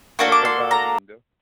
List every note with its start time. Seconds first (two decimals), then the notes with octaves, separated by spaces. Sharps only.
0.19 A#3 D4 F#4 A4 C#6
0.32 D6
0.45 C6
0.71 A#5